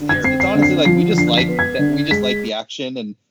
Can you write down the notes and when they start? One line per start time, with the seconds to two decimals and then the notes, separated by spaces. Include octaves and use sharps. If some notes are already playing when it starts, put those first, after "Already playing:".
Already playing: D3
0.09 G#6
0.24 C4 C7
0.40 C7
0.55 D3
0.62 C7
0.85 F3 C7
1.17 D3 C7
1.38 B6
1.48 B3
1.59 G#6
1.79 D3
2.11 G#3 B6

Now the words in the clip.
It's it's honestly like we just like that. We just like the action, and